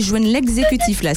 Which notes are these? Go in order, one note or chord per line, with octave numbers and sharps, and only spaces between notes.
D#5
F5